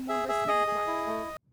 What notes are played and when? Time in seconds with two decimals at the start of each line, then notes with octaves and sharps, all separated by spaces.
0.09 G#4 E5
0.29 G#4 E5
0.48 G#4 D#5
0.67 G#4
0.87 E4
1.07 A3